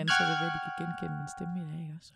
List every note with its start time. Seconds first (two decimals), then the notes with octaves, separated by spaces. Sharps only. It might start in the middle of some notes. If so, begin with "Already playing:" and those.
0.08 F#5 G5 C#6 F6 F#6 G#6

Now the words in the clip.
andet, så er det ved, at de kan genkende min stemme i dag også.